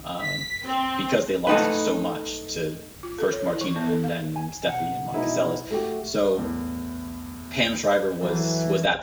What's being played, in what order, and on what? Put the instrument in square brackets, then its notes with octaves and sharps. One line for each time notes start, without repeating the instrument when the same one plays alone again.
[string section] B6
C4
[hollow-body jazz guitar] A3 D#4 B4
[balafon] F4
A4
C#5
E4
E3
B3
A4
F5
[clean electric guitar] G#5
B1 F#5
[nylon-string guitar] B2 D#4 E4
A3 F#4 G4
[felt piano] E2 A2
[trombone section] E3 [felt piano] F#3 A4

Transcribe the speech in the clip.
um, because they lost so much to first Martina and then Steffi and Monica Seles. So Pam Shriver was was that